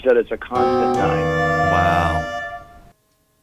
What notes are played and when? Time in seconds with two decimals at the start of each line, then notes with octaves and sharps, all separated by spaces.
0.55 B2 C4
0.96 E2 D#3 D5 F5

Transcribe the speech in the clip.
said it's a constant nine. Wow.